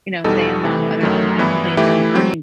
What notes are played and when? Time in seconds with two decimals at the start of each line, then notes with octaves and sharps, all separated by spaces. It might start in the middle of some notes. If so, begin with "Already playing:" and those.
0.24 E2 B2 G3 D#4 A4
0.63 C3 E3 A3
1.01 F#2 D#3 F#3 A3
1.38 G2 E3 B3 E4
1.77 E3 A3 E4 G4
2.15 F#3 C4